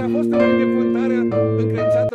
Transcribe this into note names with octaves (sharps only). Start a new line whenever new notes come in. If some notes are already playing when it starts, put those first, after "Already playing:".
Already playing: A#2
D5
C5
A2 D5
A2 D#5